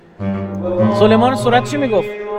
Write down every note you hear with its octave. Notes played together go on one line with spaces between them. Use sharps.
G2
A2
B2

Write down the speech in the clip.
سلیمان صورت چی می‌گفت؟